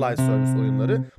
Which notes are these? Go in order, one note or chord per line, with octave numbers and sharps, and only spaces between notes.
C3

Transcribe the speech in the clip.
live service oyunları.